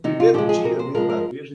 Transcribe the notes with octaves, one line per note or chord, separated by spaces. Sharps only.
C3 D#4
F4
F3 G#3 G4
G#4
C3 A#4
C5
F3 G#3 A#4
A#4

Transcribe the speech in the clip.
primeiro dia meu na Veja,